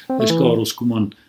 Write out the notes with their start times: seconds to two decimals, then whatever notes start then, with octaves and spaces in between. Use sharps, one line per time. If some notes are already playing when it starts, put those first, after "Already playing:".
0.10 C4
0.20 A3
0.30 E3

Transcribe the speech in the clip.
is Karel Skuman